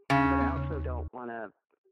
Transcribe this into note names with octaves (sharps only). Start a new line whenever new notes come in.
D#2 C#3
D#2
B3
C#3
D#2